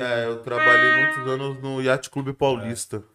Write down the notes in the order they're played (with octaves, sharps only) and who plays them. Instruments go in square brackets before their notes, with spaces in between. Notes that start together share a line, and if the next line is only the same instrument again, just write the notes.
[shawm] D#4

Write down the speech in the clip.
é, eu trabalhei muitos anos no Yacht Clube Paulista.